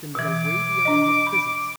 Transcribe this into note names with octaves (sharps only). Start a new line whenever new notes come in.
B2 E3 D6
D4 D#5
B5